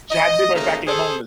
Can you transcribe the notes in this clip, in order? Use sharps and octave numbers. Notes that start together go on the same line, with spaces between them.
D#5
C#3 F3 A3 A#3 D#4
G#4 A4 C5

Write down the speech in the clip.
adlib un peu avec le monde, là.